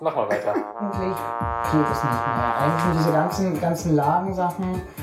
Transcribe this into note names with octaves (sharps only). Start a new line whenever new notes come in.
G2
G#2
A#2
G#2